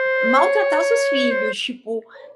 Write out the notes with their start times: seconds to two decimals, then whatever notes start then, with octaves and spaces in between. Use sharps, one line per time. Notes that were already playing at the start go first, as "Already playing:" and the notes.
Already playing: C5
0.38 C#5
1.31 C5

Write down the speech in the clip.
maltratar seus filhos, tipo,